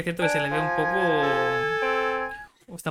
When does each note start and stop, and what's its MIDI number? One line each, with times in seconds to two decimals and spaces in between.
0.22 0.43 62
0.22 2.46 80
0.51 1.59 53
1.23 2.31 69
1.82 2.26 60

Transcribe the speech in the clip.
es cierto que se le ve un poco. Está